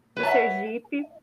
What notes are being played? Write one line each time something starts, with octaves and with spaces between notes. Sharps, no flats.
B4 C#5 E5 F#5 A5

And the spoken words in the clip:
de Sergipe,